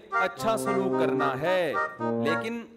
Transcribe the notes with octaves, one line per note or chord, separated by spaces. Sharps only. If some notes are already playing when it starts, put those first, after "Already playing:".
G4 A#4 F5
C3 C4
G4 A#4 F5
D#4
G4 A#4 D#5
D#4
G4 A#4 D#5
A#2 D#4
A#4 C#5